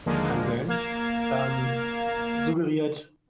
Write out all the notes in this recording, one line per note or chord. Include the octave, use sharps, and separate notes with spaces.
D#2 D3 F3 G#3 A#3
A#3 A#4 F5 G#6 E7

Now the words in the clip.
handeln, ähm, suggeriert,